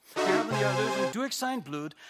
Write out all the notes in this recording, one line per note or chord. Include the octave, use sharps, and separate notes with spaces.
D3 D#4 F#4 E5
C3 C5 G#5